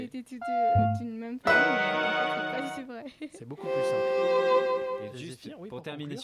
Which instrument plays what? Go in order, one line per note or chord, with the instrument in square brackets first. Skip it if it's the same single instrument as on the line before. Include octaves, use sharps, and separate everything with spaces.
[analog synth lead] F5
[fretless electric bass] G#2 A3
[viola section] D#3 F#3 F#5 [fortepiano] B4 E5
[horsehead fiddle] G4 C5